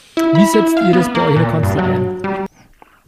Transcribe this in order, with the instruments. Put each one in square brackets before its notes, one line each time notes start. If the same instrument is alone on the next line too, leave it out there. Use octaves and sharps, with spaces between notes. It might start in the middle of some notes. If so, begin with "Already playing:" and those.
[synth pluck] E4
B5
E4
F5
B3
A#3
A#2
G2
F#3
G3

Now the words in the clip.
Wie setzt ihr das bei euch in der Kanzlei ein?